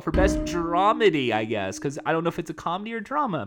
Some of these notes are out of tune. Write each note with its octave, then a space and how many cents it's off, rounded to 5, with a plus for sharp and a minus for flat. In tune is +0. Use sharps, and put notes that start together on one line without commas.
D#4 -25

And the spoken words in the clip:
for best dramedy, I guess, because I don't know if it's a comedy or drama,